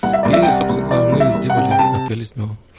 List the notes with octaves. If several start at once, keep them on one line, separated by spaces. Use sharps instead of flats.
C2 F#5
E5
C2 D5
E5
G5
C3 F#5
C2
E3 D5
C2
E5
C2
F#5
C3
G5
C3 A5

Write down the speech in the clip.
И, собственно, мы сделали отель из него.